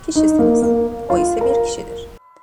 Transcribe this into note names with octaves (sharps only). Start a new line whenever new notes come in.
D#4
A#3
A#3
F4
A#4